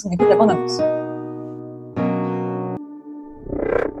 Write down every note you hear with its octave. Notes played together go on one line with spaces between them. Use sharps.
B2 A#3 G#4
F#4
D#4
B2 F#3 A#3 C#4